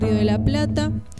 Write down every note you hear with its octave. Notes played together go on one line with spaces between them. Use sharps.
D#1 G#2 A3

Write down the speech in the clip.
Río de la Plata.